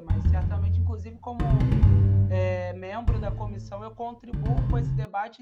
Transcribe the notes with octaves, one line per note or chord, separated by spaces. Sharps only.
G2
E2
F2
D3
C3
B2
A2
G2
A2
D3
C3
B2
C3